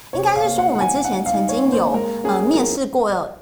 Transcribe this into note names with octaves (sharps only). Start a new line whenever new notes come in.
C3 C#5
F5
A#3
F#5
D#3 F#5
G#5
D#4 F#5
F5
D#4
C#5
A#3
C5
G#3 A#4
C#4 G#4
F3 A#4